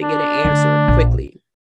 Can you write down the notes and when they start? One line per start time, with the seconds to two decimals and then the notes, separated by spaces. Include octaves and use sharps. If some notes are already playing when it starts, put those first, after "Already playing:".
0.02 D4
0.45 D3 A3
0.88 A#1